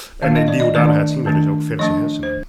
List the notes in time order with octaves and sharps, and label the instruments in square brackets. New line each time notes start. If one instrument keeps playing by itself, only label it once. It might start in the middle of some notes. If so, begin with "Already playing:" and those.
[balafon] D#3 A#3 D4 F5
D#5
D5
D#5
D#3 A3 D4 D5
D#3 A3 D4
F3 A3 D4 D#5
C5